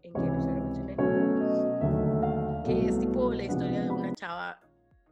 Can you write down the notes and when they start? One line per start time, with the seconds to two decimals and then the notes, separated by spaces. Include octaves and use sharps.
0.15 C#2 C3 E3 C#5
0.98 B2 F#3 A3 C#4 C#5
1.40 D#5
1.81 D#2 D3 F#3 A3 D4 E5
2.13 E5
2.23 F5
2.64 C2 B2 F#3 A3
3.48 C3 F3 G#3 B3 D4 F#5
3.90 B5